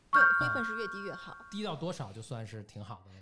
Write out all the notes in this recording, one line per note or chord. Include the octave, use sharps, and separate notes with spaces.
C#6 F6 G6